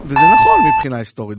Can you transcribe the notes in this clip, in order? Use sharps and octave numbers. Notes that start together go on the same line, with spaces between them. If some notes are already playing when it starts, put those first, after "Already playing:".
A5